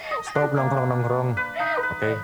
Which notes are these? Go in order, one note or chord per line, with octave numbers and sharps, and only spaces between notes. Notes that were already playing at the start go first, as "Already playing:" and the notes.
D#5
D4
A#3
B4
D#4
B4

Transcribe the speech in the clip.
stop nongkrong-nongkrong. Oke.